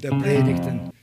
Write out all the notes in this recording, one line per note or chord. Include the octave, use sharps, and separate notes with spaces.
C#3
G3
C3
F2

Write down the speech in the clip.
der Predigten